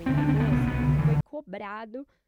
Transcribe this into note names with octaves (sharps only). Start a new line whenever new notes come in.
D2 D3 C4
D4
C4
A3
B3
C2 B2 B3
B3
D3
D3 E3